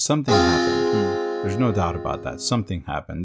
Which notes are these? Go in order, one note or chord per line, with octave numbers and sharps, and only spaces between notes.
G#3 C4 F4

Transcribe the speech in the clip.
Something happened. Hmm. There's no doubt about that. Something happened.